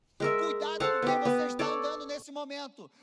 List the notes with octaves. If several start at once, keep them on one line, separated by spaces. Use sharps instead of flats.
G#3 A#4 E5
A4 C5 F5 F#5
B3 G4
B3
A4 C#5 D5